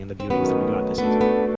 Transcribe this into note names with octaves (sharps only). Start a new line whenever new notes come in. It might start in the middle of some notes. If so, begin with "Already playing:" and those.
C4
D#3 F#3 A3 B3 C#4
A3 B3 D4 F#4 A4
B3